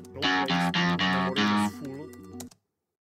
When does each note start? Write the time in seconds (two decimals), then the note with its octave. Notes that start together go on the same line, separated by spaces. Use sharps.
0.24 F#2
0.50 F2
0.75 F2
1.00 F#2
1.38 G#2